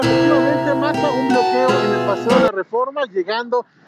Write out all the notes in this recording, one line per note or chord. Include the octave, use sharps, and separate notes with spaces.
D2 C3 E4 A#4
G4 A#4
F#4 A5
B2 F4 G#4 E5
F3 G3 A#3 C4 C#4 E4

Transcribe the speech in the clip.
Efectivamente, Maca, un bloqueo en el Paseo de la Reforma, llegando